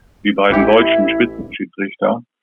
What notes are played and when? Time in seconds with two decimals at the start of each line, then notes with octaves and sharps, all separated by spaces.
0.50 A1 E3 E4 G4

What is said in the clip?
die beiden deutschen Spitzenschiedsrichter,